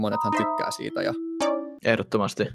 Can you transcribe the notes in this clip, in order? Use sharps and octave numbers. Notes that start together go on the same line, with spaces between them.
A#5 B5 D#6
D#4 C5 E5
E4
C#4 D#4 D5